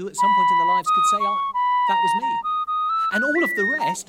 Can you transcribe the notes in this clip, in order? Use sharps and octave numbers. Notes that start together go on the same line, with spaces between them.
B5
D#6
C#6
B5
A#5
A#5
D#6
D#6
E6
F#6
B6
A#6
A#5